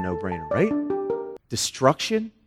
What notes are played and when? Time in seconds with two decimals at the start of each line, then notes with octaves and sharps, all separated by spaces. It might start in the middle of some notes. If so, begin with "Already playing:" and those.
Already playing: A5
0.12 A4
0.32 A5
0.51 D5
0.71 D4
0.90 G4
1.10 A#4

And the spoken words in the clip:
no brainer, right? Destruction